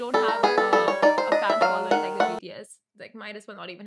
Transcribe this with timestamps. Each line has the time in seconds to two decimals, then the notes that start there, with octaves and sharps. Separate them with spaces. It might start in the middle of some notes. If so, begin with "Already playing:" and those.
0.14 G3 A4
0.28 A#4
0.43 B3 G#4
0.58 A4
0.73 G3 A4
0.88 C#5
1.02 D#4 D5
1.18 C5
1.32 D4 D#5
1.50 E5
1.61 F#3 F5
1.91 D#3 F#5
2.20 A3 F#5